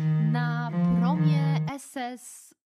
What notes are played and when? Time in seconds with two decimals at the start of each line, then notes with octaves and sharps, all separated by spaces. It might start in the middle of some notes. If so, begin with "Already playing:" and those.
Already playing: D#3
0.70 F3
1.14 D#3